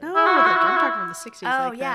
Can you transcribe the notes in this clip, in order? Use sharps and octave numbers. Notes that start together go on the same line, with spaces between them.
E4
F#4
E4
F#4
E4
F#4
E4